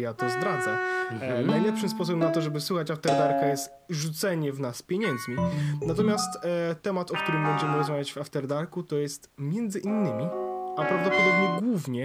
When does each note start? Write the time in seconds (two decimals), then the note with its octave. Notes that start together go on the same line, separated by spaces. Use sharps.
0.19 F#4
1.49 A3
2.21 E4
3.08 C#3
5.01 C#6 F#6 A#6 C7 C#7
5.38 F2 C3 F3 D5 B5
5.52 D3
5.82 G#1 B2 G#4
5.99 C3 F#3 A3
6.16 F#5 D#6
7.14 G3 D#4
7.43 C#4 F#4 G#4
7.64 C#3
9.86 G#3 C4 G4
10.32 F#4
10.80 D3 B3 C#4 E4
11.11 F#4 C6